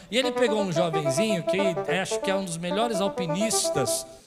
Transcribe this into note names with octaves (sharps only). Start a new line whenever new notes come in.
B3
B3
D4
D4
E4
G4
E4
E4
E4
E4
D4
E4
G3
D3
A3
D4
D4
D4
E4
D4
B3
D4
E4
G4
E4
G4
E4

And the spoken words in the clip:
E ele pegou um jovenzinho que acho que é um dos melhores alpinistas